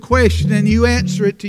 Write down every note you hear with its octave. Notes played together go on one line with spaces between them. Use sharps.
E2
D3 F#3
E2
D3 F#3